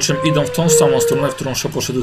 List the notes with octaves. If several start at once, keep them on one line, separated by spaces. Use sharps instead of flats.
C5
B4
A#4
A#4
C5